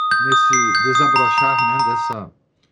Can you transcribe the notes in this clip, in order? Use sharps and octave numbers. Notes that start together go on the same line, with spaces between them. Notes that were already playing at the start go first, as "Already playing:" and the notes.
Already playing: D#6
G6
D#6
C7
G6
D#6
A#5
A#5
A#5
A#5